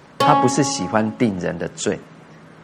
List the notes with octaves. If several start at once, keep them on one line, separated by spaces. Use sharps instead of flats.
C#4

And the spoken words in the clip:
他不是喜欢定人的罪。